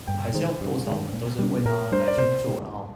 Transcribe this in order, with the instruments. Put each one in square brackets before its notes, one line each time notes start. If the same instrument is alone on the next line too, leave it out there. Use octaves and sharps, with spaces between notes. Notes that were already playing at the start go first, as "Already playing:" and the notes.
[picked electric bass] G2 [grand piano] G5
[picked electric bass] D#3 G#3 [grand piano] C5
[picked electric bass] G2
D#3 G#3
A#2
G3 D4
[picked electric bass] A#2 [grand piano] A#4
[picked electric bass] G3 D4 [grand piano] C5
[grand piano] D5
[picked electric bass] C3 [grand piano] C5